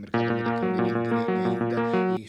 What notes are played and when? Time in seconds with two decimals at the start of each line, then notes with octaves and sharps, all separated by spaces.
0.14 A#2
0.30 A#2
0.46 A#3
0.62 F#3
0.79 A#2
0.95 A#2
1.11 A#3
1.28 F#3
1.45 A#2
1.61 A#2
1.77 A#3
1.93 F#3